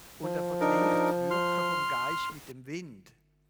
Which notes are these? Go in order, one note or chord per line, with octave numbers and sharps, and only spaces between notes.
F3
D4 D#4 A#4
C6 F6